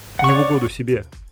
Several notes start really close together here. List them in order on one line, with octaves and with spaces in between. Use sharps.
F#5 C#6 C#5 D5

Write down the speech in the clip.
не в угоду себе.